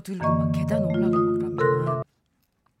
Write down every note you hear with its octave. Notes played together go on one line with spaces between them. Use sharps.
F#2 D3 E3 A#3 D#5 C#6
C#5 D#5
A3 F4
F4 D#6
C3 A4 A#4 C6 F#6 A#6
E5 D6